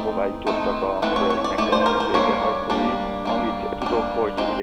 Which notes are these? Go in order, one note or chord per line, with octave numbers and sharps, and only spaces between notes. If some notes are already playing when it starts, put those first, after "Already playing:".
Already playing: E3 A3 C4 D#4
E3 A3 C4 D#4
E3 A3 C4 B4
C#5
C#5
D5
E3 A3 D5
C5
A#4
C5
G3 A#3 D4 C#5
G3 A#3 D4
G3 A#3 D4
G3 A#3 D4
G#3 C4 D#4